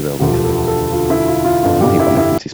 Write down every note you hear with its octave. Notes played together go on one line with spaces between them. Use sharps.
E1 D2 D3 F3 G4
A4
A4
F4
E4
F4
F4
G1 F2 D3 F3 F4
G4
E4
E4